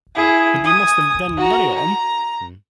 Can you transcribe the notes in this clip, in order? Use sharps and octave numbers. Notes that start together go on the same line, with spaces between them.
E4 G#4
G#5 D#6
F#4 A#5
A#5